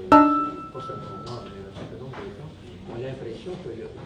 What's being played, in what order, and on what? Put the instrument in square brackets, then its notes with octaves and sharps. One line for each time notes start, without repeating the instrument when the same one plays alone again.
[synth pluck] D4 D#4 [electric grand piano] E6